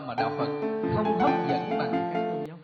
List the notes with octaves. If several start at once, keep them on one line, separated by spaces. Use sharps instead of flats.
D3 G5
D3
A3
F3
A3 G#5
F#5
F3 G5
F3 F#5
A3 F5
F3 F5
A3 F5